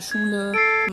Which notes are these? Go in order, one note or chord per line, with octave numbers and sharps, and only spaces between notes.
G#6
A4 C7 D7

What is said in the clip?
Schule, wenn